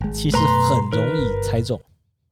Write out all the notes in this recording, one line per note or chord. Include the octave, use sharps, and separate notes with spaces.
G#1 G#3
F#2 B2 A3 B4 A#5 C6
D#3 A#4 B4
G1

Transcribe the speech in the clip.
其实很容易猜中。